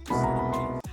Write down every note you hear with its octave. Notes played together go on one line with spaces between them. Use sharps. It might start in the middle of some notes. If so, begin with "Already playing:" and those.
C2 B2 G#3 B3 B5
A#5
B5
C6